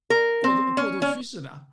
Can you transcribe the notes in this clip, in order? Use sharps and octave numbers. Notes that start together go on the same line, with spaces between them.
A#4
C4
C#4
C#4